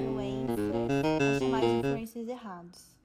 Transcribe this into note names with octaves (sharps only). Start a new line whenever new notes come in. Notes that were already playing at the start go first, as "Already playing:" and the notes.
Already playing: C3
A#2
G#2
A#2
C#3
D#3
C#3
C3
A#2
C#3